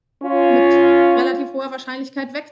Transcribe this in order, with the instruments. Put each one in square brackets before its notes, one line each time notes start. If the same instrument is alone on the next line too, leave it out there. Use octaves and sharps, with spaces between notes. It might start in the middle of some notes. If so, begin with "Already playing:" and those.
[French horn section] C#4 F4